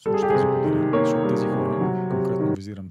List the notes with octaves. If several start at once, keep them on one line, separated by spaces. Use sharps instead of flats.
G3 A4
G#4
G4
C3 G#4
D#3
A#3 C#5
G3
C3
F#3
C3
D#3